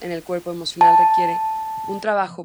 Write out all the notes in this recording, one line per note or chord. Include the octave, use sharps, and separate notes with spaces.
A5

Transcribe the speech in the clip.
en el cuerpo emocional requiere un trabajo